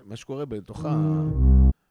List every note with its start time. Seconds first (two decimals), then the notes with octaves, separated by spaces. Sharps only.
0.78 D#3
1.34 C2